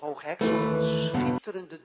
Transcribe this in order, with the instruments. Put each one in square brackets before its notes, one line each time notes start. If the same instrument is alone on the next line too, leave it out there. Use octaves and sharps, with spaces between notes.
[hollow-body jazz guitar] D#2 E3 A3 [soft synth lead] B4
[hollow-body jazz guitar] C#2 G2 B2